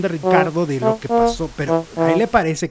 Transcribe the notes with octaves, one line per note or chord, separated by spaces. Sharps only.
F#3
A3
A#3
E3
E3